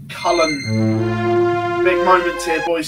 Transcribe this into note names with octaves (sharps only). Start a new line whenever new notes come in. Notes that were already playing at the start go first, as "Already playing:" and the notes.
C7
A2
F4
C5
G#5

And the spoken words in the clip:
Cullen. Big moments here, boys.